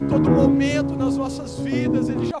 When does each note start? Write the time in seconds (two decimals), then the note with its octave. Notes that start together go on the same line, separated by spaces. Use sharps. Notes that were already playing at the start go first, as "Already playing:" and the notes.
Already playing: C#2 C#3
0.11 D#2 D#3
0.27 E2 E3
0.41 C#3 C#4
0.70 C#3 C#4
0.99 C#3 C#4
1.57 C#3 C#4
1.72 B2 B3
1.86 D#2 D#3
2.16 A#2